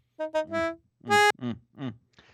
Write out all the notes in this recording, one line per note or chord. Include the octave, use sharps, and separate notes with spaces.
D#4
D#4
E4
G#4